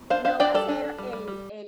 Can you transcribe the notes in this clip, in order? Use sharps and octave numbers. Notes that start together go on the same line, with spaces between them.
D4 C5 F5
D4 C5 F5
D4 D5 G5
G3 A4 D5
D4
D4
G3
G3
G3